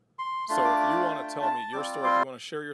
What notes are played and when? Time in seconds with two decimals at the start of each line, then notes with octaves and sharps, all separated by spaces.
0.19 C6
0.49 A3 D4 F4 C6
0.65 D6
0.80 D6
1.11 G5
1.42 A5
1.73 G3 C4 F4 D6
2.04 C6